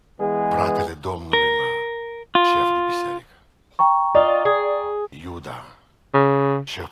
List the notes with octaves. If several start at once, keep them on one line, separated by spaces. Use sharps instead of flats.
E3 G#3 B3 G#4
A#4
F4
G5 A#5 C#6
D#4 F4 D5
G#4
C#3